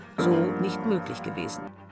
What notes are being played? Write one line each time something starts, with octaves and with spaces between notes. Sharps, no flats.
A1 G2 F3 A#3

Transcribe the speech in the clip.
so nicht möglich gewesen.